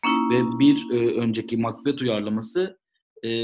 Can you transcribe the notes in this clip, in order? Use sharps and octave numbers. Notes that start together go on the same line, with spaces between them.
A#3 C#4 D#4 E4